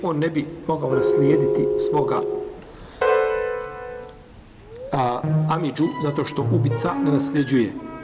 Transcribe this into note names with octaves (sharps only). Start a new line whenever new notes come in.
F4 F#4 G#4 C5 F6
A4 B4 C5 D5 F#5
D#3
B5
A#2
A#4
C#4
G#6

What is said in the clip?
on ne bi mogao naslijediti svoga a, Amidžu, zato što ubica ne nasljeđuje.